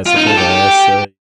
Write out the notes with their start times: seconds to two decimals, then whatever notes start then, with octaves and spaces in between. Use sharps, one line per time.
0.06 F4
0.16 D#4
0.27 A4
0.38 G4